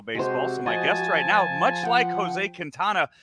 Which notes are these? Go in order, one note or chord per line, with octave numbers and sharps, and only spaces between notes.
C3 G#3 F#4 C5
F3 D#5 G#5 A5
F#5 G5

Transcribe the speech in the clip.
baseball. So my guest right now, much like Jose Quintana,